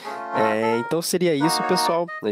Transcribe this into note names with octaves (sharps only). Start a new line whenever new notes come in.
A3 C#4 F4 G#4
A#4
A4
A4
A#4
A#3 D#4 F#4 B4
C#5
D5
D#5